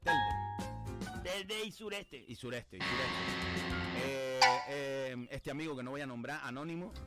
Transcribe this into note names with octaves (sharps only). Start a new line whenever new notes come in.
G#5 A#5 G#6
F2 F#3
F#5 G5 A5 B5 F6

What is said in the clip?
Telde. Desde y sureste. Y sureste, y sureste. Eh, eh, este amigo que no voy a nombrar, anónimo,